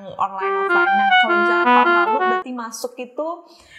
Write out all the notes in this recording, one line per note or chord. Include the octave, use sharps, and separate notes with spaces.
G4
F4
G5
F#5
F4
B3
F4
A4
F#4